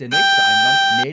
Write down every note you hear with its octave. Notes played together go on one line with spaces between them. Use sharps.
G5